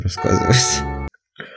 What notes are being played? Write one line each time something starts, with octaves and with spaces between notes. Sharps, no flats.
F#4 A4
C#2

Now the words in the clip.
рассказывать.